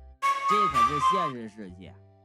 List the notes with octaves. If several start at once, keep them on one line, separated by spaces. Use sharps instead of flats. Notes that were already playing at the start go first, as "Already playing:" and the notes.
C#6
D#6
D6
C6